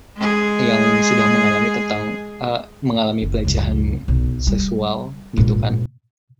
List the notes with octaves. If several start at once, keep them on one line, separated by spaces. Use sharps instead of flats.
G#3 G#4
F#1
C#2 F#2
B1
G3
A#1 G#2